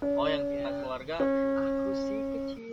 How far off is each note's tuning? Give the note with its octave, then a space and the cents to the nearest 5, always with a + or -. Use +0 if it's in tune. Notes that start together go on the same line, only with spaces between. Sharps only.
C#4 +45
C#4 -25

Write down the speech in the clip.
Oh, yang tentang Ya. keluarga. Aku si kecil.